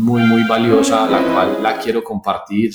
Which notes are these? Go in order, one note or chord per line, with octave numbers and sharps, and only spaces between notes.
F5 G5
A#3 C4 C#4
F3 C4 C#4 E4 B4 D#5
G#4